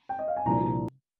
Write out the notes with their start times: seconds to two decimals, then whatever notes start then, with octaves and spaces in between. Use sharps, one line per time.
0.09 G5
0.19 D#5
0.28 F5
0.36 G#5
0.45 C2 A#2 F3 A#3 D4 A#5